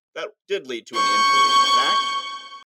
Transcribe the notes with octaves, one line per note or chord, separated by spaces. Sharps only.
C#6 G6